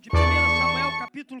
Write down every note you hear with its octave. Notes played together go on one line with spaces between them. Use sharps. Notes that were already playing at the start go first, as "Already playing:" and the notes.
E2 D5 A5 C#6